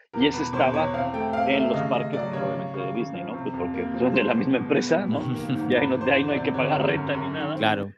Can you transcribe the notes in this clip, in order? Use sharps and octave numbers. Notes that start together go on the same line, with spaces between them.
E2 A#4
B2 B4
B2 C5
E2 C#5
C4 F5
A3 G5
C4 F5
A3 E5
C#3 D#5
C#3 D#5
F#3 D5
C#3 C#5
C#3
C#3
C#3
F3
C3
F2
A#3
F3
G#3 C5
B2
B2
B3
G3
D#3
A#3
G#2
E2 B4
E2
C5
E3
D5
C3
D3 C#5
F#2
F#2
F#2
D#3
C4